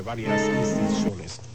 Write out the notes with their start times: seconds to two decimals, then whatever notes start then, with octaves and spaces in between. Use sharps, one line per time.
0.25 C#3 G#3 D#4 A4
0.67 D#3 G#3 A3 C4